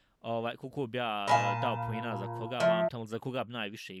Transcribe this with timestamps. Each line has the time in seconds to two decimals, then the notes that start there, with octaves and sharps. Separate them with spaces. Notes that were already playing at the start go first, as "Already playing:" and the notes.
1.28 A#2 F5 G#5 A5 B5
2.60 F3 E5